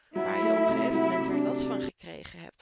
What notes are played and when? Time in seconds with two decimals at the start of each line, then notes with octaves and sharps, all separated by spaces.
0.15 F#3 E4
0.42 A3
0.68 C3
0.94 F#3 E4
1.20 C3
1.32 D4
1.46 C3